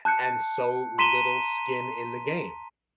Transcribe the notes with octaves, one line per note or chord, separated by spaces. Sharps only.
A5 F#6 G6 C#7
A#5 C6 B6 D#7 E7 G7